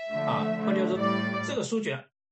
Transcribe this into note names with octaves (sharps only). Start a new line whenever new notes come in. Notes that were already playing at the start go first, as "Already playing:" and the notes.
Already playing: E5
D3 F3 A3
D3 A3
A2 G3 D5